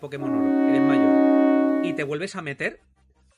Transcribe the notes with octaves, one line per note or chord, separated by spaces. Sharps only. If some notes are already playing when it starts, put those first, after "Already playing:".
C#4 D#4 F#4